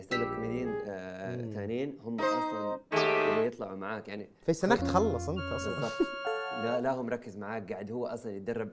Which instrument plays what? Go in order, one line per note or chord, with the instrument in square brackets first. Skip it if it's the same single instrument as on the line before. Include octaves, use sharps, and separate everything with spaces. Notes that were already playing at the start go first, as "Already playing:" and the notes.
[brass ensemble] A#1 [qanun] G3 G4 [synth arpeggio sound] E6 B6
[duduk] G#4
[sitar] D#4 C5
[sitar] D#2 G4 [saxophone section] G#3 A3 D#4
[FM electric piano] F2 C#4 [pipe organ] F4
[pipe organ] C#5 F6
[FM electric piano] A4 F5 F#5